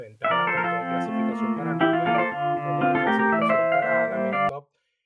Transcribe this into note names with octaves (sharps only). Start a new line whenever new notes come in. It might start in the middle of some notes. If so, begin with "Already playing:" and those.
E5
F3 A#4 D5
A4 C5
F3 A#4
F4 A4
C4
A3
A#3
E3
E3 E4 G4
F4
A#3 F4 A4
D5
A4 C5
D3 F4
D3
C4 F4
F4 A4
A3 G4 A#4
G4 A#4
E3 E5
D5
C5 E5
E3
F5
A#3 C5 E5
G3
D3 D5 F5